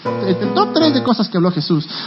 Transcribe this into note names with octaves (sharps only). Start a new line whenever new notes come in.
A#2 B4
G#3 B3
A#2